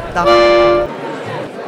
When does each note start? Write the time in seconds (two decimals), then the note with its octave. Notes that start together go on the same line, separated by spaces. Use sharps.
0.25 F4 D5